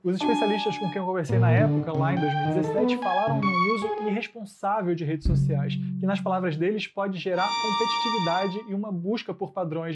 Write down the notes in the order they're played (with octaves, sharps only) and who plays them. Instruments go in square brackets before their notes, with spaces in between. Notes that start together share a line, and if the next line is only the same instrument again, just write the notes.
[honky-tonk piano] D4 [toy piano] F#4 A5 [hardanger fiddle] G#5
[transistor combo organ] A#2
D3
C#3
G5
D#3
A4
B3
G#5
C#3
C#6
G#4
G#4
[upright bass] C#3 F#3
[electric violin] A#5 D6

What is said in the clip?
Os especialistas com quem eu conversei na época, lá em 2017, falaram num uso irresponsável de redes sociais, que nas palavras deles pode gerar competitividade e uma busca por padrões